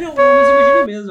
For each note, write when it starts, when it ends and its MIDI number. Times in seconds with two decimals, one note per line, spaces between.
0.18 0.82 73